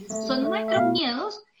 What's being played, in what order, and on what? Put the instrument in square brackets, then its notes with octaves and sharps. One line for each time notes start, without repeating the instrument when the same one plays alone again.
[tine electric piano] A3
A3
E5
B2 F5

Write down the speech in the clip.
son nuestros miedos